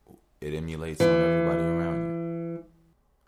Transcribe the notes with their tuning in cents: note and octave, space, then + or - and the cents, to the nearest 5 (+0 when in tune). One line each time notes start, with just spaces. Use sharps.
E3 +30